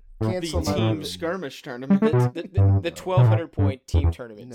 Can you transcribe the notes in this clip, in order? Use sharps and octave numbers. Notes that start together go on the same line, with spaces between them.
A2
E2
G2
A2
G3
A3
B2
G2
B2
A2
G2
E2
E2